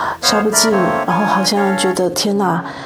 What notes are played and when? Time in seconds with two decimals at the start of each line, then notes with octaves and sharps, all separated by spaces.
0.23 B3 C5 C#5 F5
0.53 A3 A#4 D5 B5
0.72 A3 A#3 C4 C#5
1.10 F4 C#5 G#5
1.56 C#4 A4 C#5 F5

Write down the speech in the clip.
烧不尽，然后好像觉得天哪，